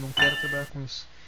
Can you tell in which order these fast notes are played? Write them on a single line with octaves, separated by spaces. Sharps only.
F#7 A6 F7